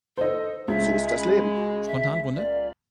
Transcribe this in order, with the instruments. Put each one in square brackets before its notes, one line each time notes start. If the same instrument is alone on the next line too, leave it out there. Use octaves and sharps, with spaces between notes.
[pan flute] A4 [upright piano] C5 D#5
[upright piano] C#2 [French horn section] G#3 [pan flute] E5
[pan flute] B5
F#4
E5
[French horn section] A#2 F4 [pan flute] D5